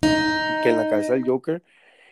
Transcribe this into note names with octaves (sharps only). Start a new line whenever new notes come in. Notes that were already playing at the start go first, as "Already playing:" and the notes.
D#4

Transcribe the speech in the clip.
que en la cabeza del Joker,